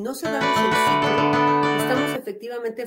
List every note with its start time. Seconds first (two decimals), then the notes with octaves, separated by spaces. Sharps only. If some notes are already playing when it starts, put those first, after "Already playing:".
0.25 A3
0.41 F#4 B4 D5
0.56 A3
0.71 F#4 B4 D5
0.87 D3
1.02 B3 D4 A4
1.18 D3
1.33 B3 D4 A4
1.47 A3
1.63 F#4 A4 D5
1.79 A3
1.94 F#4 A4 D5